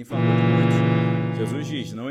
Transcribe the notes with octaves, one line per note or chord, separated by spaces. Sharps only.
A#2 C#3 E3